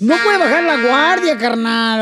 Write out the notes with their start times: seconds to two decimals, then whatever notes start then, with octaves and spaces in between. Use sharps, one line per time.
0.09 A#3
0.38 A#3
0.66 A#3